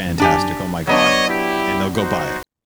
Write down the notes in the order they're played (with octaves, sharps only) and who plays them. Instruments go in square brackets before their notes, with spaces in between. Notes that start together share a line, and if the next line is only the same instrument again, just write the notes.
[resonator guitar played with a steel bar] D4 G4 G#5
[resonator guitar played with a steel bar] F#3 B3 D4 [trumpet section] C#5 D#5
[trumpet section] E4 G4
D#4 F#4 C5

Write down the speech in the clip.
fantastic. Mm-hmm. Oh my god. And they'll go buy it